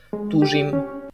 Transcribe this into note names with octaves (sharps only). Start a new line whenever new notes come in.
G#3
G4
C#4